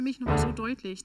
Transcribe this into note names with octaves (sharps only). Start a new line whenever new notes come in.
E1 D2 D3